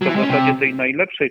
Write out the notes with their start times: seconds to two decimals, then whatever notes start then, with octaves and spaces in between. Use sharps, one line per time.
0.02 F#3
0.09 E3
0.16 G#3
0.23 C#4
0.29 C3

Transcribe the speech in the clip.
to w zasadzie tej najlepszej